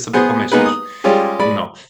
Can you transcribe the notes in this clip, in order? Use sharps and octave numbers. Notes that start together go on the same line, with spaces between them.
B3 G#4 C5
G#3 A#3 B3 D#4 G#4 B4
D#6
G3 G#3 C#4 F4 G4 G#4
G#3 D5 B5